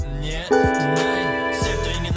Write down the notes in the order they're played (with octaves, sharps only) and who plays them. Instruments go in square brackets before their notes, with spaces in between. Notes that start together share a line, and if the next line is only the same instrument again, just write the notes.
[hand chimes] C4 G5 F#6 [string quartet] E4 D5 [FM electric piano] G#4 A4 B4